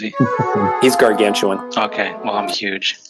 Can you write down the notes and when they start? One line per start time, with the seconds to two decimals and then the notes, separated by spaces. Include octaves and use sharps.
0.14 C#5
0.24 B4
0.33 A4
0.43 F#4
0.52 G#4
0.62 A4
0.72 G#4
0.87 F4
1.01 B3
1.76 A3
1.87 G#3
2.02 A3
2.15 F#3
2.26 G#3
2.35 F4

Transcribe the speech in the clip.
he? He's gargantuan. Okay. Well, I'm huge.